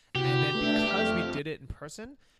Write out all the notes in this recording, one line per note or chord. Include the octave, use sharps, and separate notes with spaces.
C3 E4 F#4 G4
A3 D4 B4 E5
F2 A3 F6